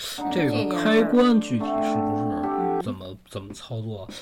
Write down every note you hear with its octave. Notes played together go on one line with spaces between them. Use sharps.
D3 D#4
C5 D5
D3 A3 C4 A4
G4 A4 F#5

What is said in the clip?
嗯这个开事儿关具体是不是嗯怎么怎么操作？